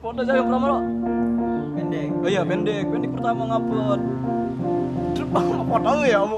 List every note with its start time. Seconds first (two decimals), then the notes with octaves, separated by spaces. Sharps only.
0.12 A#2
0.31 A#3 F4
0.48 A#2
0.66 A#3 F4
0.85 A#2
1.02 A#3 F4
1.19 A#2
1.38 A#3 F4
1.55 D3
1.73 F3 D4
1.91 D3
2.09 F3 D4
2.27 D3
2.45 F3 D4
2.62 D3
2.81 F3 D4
2.99 C3
3.17 A#3 F4
3.34 C3
3.52 A#3 F4
3.71 C3
3.88 A#3 F4
4.05 C3
4.23 A#3 F4
4.42 C3
4.59 F3 D4 F4
4.77 C3
4.95 F3 D4 F4
5.13 C3
5.31 F3 D4 F4
5.49 C3
5.67 F3 D4 F4
5.85 A#2
6.03 F3 D4